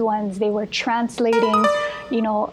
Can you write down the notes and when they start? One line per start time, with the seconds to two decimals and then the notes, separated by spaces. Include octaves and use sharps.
1.33 A#4
1.43 B5
1.54 D#6
1.64 D5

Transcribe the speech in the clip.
ones. They were translating, you know,